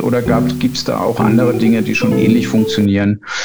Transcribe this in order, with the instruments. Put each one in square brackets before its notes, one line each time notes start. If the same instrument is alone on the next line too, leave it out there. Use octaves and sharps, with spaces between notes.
[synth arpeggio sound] D2 D3 F#3 B3 F#4
B2 A3 E4 G4
F#4
E4
F#4
F#4
B4
B2 G3 C4 E4 A4
A4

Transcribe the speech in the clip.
oder gibt es da auch andere Dinge, die schon ähnlich funktionieren,